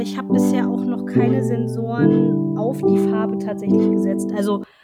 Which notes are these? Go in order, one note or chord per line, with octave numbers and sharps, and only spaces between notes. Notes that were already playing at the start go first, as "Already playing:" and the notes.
Already playing: G3 D4
G3 B3 D4
B2 A3 G4
D3 G3 E4 A4
G3 E4 G4
G3 B3 E4 A4